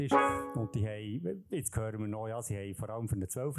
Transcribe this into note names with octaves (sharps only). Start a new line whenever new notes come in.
C#4 G#4 B4 C#5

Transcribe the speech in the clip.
ist. Und die haben, jetzt hören wir noch, ja, sie haben vor allem für eine 12